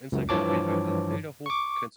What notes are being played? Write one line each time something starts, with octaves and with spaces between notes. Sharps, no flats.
C#2 F#2
G2 E3 F3 C#5 A5 D6
C#6 D6